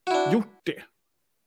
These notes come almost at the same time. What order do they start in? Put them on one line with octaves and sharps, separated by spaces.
F#4 E4 D4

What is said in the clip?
gjort det.